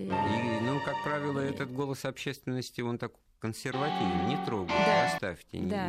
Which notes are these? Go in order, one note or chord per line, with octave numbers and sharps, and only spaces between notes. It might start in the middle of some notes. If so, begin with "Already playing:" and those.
G2 C#3 F3 C5 D5 D#5 A5 A#5
F#3 A#3 C#4 F#4 G4
E3 D4 F#4 D5 F#5 C6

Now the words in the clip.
И, и ну, как правило, и... этот голос общественности, он так консервативен, не трогайте, да, оставьте, да.